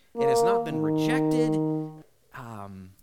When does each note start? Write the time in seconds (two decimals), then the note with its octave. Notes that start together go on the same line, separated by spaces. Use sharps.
0.16 A#3
0.70 D#3